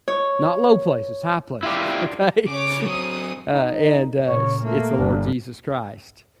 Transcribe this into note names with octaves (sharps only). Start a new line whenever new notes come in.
C#5
E4 F4 G4 D5
C#3 C#5 D6
F#3 C4 D#6
D#4
A#2 C#3 C#5
A3 A#3
G1 D4